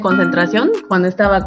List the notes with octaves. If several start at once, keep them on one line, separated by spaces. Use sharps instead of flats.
C4 F6
D#4
G#4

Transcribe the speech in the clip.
concentración, cuando estaba